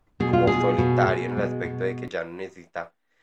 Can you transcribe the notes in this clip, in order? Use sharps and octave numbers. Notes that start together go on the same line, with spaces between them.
B2 G#4
F4
B2 G#4
B2
B2
G#3
B2